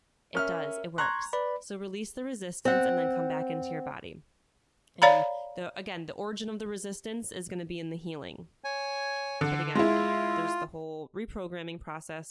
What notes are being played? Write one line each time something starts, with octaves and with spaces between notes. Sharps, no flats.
C#4 A#4 E5 F6
A#5 C6 C#6 F#6 G#6
B4 D5 B5
C4 F#5
C#5 D5 F5 A#5 B5
C#5 G#5
D3 F#5
G#3 E4 F4